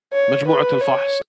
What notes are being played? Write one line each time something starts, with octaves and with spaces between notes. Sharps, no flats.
C#5
B4
C#5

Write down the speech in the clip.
مجموعة الفحص.